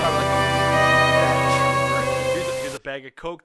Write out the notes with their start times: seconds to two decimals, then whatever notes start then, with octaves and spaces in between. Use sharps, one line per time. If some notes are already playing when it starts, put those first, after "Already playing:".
Already playing: E2 C3 E3 G3 D5
0.32 D5
0.74 D#5
1.17 C#5
2.03 C5